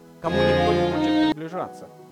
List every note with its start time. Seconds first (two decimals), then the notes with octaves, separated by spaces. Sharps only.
0.24 F2 D3 F3 G#3 G#4
0.59 F4
0.94 D#4